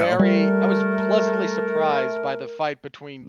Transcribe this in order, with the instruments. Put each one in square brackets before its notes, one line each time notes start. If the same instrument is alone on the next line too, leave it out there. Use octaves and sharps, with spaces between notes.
[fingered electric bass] G3 [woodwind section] A3 A#4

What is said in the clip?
very I was pleasantly surprised by the fight between Mm.